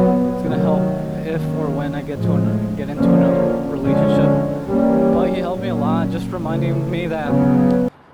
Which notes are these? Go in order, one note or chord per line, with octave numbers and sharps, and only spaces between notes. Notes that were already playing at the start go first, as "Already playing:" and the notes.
Already playing: A#2 F#3 B3
C3 D#3 F#3 A3
D#3 F#3 A#3 C#4
A2 F3 G#3
D3 F3 A#3 C#4
D3 F3 G#3 C#4
E3 G3 A#3 C#4
A#2 F#3 A#3 C#4
C#3 E3 A3
C#3 F#3 B3